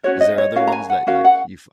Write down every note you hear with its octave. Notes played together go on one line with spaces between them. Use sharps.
C#4 F#4 A#4 C#5
D#5
C#5
C#4 F#4 A#4 F5
A#5
G#5
F#5
C#4 F#4 A#4 F5
F#5